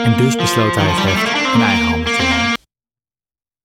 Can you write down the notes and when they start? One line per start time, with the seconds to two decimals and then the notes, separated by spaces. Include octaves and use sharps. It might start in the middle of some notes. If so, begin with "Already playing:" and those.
Already playing: A#3
0.40 F3
0.78 D#3
0.88 F3
0.98 G3
1.08 G3
1.17 A3
1.26 A#3
1.35 D4
1.45 C4
1.55 A#3
2.07 A#3
2.19 C4
2.31 A#3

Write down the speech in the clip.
En dus besloot hij het heft in eigen handen te nemen.